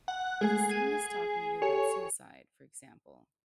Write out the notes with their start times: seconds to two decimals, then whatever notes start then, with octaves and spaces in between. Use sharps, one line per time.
0.08 F#5
0.41 G#3 A3 G#4 G#5
0.69 G#6 D#7
1.62 G4 A4 C#5 G#5